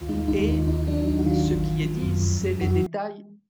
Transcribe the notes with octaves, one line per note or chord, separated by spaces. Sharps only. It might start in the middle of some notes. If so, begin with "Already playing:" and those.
Already playing: D#2 D#3 F4
G#3 D#4
D#2 D#4
D#3 D#4
D#2 D#4
F#3 D4
D4
D#2 D#4
F#4
D#3 F4
G#1
D#3
F#3
F#2
F2
F#3
F2 F#4